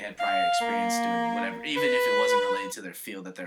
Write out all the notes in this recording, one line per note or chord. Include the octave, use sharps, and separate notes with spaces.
F5
A#3
B4